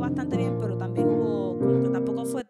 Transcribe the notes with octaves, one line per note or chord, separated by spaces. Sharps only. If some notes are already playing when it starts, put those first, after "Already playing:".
Already playing: F2 C3 D#3 G3 D4
A#2 F3 A#3 F4 A#4
G2 D#3 A#3 F4 A#4
C3 G3 A#3